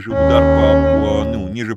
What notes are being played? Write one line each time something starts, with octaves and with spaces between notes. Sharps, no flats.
D#2 C#4